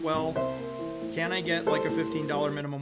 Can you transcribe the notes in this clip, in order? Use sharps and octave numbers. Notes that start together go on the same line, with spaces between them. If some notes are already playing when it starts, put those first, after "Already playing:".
Already playing: E3
C2
C3 C5 E5
A#3
E3
A2
A#3
A2
G3 A4 C5
A2
A#3
G3